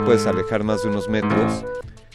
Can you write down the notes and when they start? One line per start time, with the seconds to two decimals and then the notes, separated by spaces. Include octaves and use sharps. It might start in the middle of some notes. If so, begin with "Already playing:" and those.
Already playing: G#2 A4
0.68 B4
0.99 B4
1.22 G#2
1.30 A1 A2 C5
1.62 B4